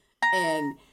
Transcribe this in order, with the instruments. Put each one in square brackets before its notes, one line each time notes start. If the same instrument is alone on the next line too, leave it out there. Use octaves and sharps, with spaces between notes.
[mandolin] A#5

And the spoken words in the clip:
and